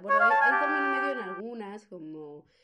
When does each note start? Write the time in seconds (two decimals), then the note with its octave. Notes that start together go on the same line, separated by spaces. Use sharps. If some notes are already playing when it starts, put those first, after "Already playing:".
0.09 C#5
0.20 F5
0.31 A5
0.41 G#5
0.52 G4